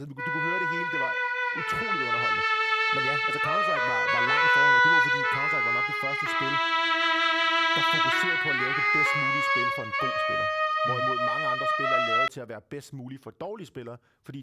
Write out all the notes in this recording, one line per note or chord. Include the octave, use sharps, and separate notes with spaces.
B4
A4
D#5
B4
C#5
B4
A4
B4
A4
G#4
E4
F#4
G#4
F#4
G#4
C#5
C#5
D#5
E5